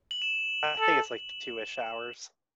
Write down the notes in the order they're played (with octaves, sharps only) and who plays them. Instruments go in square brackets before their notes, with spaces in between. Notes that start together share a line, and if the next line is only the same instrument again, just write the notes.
[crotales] F#7
E7
[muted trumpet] A4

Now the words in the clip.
I think it's like two-ish hours.